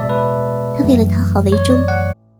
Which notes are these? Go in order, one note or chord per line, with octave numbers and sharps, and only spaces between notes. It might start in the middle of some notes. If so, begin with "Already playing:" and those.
Already playing: B2 G#3 B3 D5 E5 A5
B4
F#2 E3 A3
C#5
D5
F#5